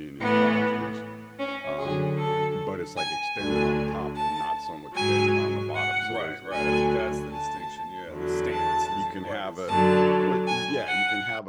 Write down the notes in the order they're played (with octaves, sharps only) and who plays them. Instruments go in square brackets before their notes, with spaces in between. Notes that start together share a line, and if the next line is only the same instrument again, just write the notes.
[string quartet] A2 E3 B3
C#4
F#2 D3 F#3 G#4
A4
G#5
D2 D3 F#3 G#5
A5
G#2 F#3 G#5
F#5
D2 D3 F#3 G#5
A5
E2 D3 F#3
A5
F#2 D3 F#3 A5
G#5
F#5